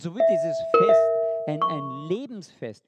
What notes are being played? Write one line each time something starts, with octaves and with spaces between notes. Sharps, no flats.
E5
A#4
E5
C#6